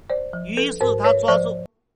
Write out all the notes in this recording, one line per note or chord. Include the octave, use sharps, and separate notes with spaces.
C5 D5
F3
A4 B4
G#2 A#4 C5
B4 C#5
F3 C5 D5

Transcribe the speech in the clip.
于是他抓住